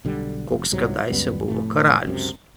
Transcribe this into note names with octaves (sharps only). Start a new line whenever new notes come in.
B1 D3 G3
F1
C2 G#2 C3 F#3
C#2 F#2 G3 B3
F1 A2 A3
C#2 F#2 C3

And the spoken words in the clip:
koks kadaise buvo karalius.